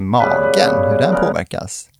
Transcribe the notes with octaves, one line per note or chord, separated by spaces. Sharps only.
F#2 C#3 G3 B3 B4
B4
F#2 C#3 G3 B3
C#3 G3 B3 A#4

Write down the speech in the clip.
magen, hur den påverkas.